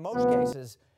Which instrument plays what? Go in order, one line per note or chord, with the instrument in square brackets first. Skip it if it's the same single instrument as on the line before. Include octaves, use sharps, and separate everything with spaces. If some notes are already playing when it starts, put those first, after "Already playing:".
[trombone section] D2 C3 F3 B3 B4